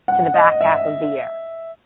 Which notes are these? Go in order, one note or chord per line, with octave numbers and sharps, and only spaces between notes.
F#5
D#5
E5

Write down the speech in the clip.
to the back half of the year.